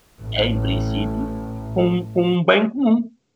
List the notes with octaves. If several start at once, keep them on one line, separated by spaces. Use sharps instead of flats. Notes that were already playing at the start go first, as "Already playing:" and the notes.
A1 A2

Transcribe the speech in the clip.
É, em princípio, com, com um bem comum.